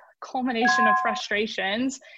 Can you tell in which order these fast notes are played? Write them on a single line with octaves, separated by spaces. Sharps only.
F#5 G#6 C6